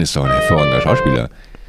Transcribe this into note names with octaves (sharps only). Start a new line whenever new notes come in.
G2 D3 F3 D#5
D5
C5